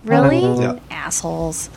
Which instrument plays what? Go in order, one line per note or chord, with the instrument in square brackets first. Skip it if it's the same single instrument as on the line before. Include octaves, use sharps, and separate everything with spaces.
[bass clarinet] D#3 [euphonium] C#4
[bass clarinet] C#3
B2
[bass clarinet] B2 [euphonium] B3
[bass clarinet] B2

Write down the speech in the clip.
Really? Yeah. Assholes.